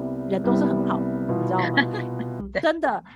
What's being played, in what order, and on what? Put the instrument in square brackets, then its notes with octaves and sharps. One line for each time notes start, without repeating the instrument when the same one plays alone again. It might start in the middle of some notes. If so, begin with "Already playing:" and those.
Already playing: [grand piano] C2 C3 G3 B3
C2 C3 G3 B3
C2 B2 B3 F4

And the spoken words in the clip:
人都是很好的，你知道吗？嗯真的。